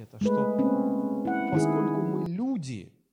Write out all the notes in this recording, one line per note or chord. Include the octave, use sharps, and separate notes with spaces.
G#3 A3 B4
A#3 C4 C#4
E4 F#5
D#3 E4 G#4